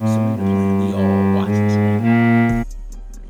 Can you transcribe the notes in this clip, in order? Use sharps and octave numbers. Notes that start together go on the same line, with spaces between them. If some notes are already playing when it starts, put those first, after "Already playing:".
Already playing: A2
G2
G2
G#2
A#2